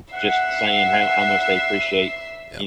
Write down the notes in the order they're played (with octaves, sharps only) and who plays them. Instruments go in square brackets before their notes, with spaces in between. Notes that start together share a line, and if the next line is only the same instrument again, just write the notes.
[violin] E5 C7 [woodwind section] F#5